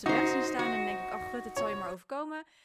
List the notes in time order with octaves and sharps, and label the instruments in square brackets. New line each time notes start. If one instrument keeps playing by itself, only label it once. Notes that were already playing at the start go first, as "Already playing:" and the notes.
[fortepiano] D#4 [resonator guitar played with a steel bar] F#4 C5
[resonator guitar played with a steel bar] F#4
[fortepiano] C#5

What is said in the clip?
de weg zien staan en denk ik, ach gut, het zal je maar overkomen.